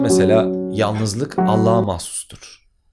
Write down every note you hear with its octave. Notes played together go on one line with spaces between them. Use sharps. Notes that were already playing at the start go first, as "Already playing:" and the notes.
Already playing: C#4
F#3 F#4
F#3 F#4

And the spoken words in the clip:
Mesela yalnızlık Allah'a mahsustur.